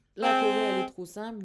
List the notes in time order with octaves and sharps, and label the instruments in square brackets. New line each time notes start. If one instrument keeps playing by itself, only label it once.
[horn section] G#3 C4